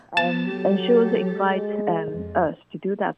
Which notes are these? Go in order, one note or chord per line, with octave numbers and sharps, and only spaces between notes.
B3 A5
F#3 G4 A4
G#3
F2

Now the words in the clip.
Um, and she also invite um, us to do that.